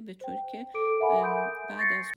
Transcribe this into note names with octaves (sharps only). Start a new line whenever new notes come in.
C5 G5
A4 D6 D7
A#4 E5 F#5 G#5 B5
C6 D#6 G6 D7
C#6 A6 A#6 C7 C#7